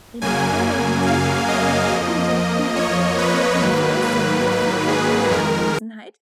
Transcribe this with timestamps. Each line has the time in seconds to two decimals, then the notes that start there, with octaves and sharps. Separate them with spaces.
0.22 F#2 C#3 F#3 A#3 G#5
0.63 G#5
1.07 F5
1.48 D#5
1.91 F2 F3 A#3
2.76 C#5
3.18 B4
3.61 G#2 D#3 F#3 A#3
4.04 B4
4.88 G#4
5.31 F2 D#3 G#3 A#4